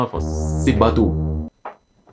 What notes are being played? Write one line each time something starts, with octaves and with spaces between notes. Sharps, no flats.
D#2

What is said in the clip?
enfin, c'est bateau.